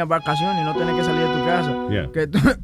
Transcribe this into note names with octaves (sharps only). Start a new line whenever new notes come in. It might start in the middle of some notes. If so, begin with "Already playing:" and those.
G#5
B3 F#4 B4